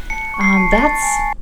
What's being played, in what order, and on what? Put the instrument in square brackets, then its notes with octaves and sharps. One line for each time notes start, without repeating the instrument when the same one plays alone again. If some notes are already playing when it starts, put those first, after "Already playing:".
Already playing: [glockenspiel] F#6
A5 C#7
C#6
C7
A5
A6
A5
G#5